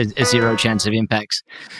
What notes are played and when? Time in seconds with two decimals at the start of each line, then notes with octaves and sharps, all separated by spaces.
0.22 B3
0.42 F#3